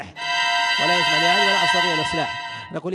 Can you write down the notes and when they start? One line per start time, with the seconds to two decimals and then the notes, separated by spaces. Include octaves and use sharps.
0.20 F5 A#5 B5 E6 G6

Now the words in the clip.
أحد ولا يسمع لي أحد ولا أستطيع الإصلاح. نقول